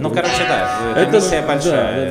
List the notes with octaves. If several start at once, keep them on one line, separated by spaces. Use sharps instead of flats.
B2 B3